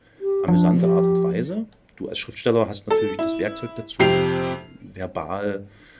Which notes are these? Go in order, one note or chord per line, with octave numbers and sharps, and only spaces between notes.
G4
F3 D4
G4
A4
E4
F2 C3 G4 C7 F7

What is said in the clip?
amüsante Art und Weise. Du als Schriftsteller hast natürlich das Werkzeug dazu, verbal